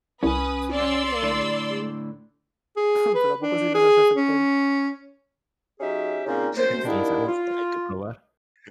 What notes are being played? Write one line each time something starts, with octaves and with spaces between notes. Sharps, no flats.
C2 C#4 B4 G#5 D#6
D5 C6 E6
A2 D3
G#4
B4
D4
G#4
C#4
F#3 C#4 D#4 G4 G#4 E5
A#2 C#3 A#3 C4 C#4 D#4
F#2 C5
D#3 G3 A#3 B3 D4 E4
F4